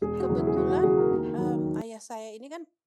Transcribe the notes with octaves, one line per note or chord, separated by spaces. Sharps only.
E1 G#4
F#4
E2 C#3 F#3
E4
G#4
E1 F#4
F#4
E2 C#3 F#3 G#4
A#4
D#2
D#3 F#3